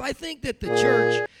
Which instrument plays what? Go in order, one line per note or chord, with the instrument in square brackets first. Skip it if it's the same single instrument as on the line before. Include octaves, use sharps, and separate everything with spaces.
[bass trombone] A#2 [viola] G#4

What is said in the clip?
I think that the church